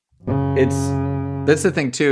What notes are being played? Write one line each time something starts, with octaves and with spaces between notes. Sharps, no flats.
F#2 C#3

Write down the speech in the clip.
it's that's the thing too.